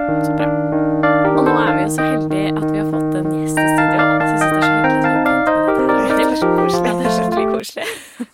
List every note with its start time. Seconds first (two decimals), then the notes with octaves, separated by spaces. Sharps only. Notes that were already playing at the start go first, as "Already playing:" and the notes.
Already playing: D4 F5 A5
0.08 D#3
0.40 D4
0.72 D#3
1.03 D4 D5 F5
1.25 G4 A#4
1.35 D#3
1.46 A4 C5
1.67 D#3 F5 A5
1.98 D#3 D#5 G5
2.30 D#3
2.62 D#3
2.93 D#3
3.25 D#3
3.57 D#4 G5 A#5
3.78 F5 A5
3.89 D#3
3.99 D5 F5
4.20 D#3 F5 A5
4.41 D#5 G5
4.51 D#3
4.62 F5 A5
4.84 C4 G5 A#5
5.04 F5 A5
5.15 D#4
5.25 D5 F5
5.47 D#4 C5 D#5
5.68 G4 A#4
5.79 C4
5.89 A#4 D5
6.10 D#4 A#4 D5
6.42 F3 G4 A#4
6.58 G4
6.73 F3 F4
7.05 A3 F4
7.32 F4
7.37 A3 G4